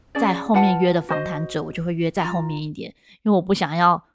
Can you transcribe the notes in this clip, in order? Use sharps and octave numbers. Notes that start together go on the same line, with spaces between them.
C#4 G#4 D5
F4 B4 F#5 A5
F#4 C5 D#5
F4 A#5